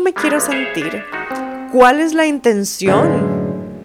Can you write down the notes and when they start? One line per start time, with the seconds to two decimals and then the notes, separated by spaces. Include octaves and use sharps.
0.16 G3 G#3 A#3 B3 D4 F4
0.37 B1
0.51 G#4 C5 C#5 E5 F5
0.82 D4 E5
1.12 D#3 G#3 D#4 F#4
1.31 C4
2.86 F#2 A2 D3 E3 G#3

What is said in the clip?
me quiero sentir? ¿Cuál es la intención